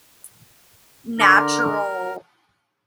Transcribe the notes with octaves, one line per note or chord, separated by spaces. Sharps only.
D3 A#4 C6 D6 A#6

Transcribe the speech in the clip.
natural